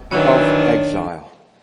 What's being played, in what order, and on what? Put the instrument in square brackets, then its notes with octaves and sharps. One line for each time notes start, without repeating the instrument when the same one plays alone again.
[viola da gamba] D#3 D4 [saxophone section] E3 F#3 [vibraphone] C#5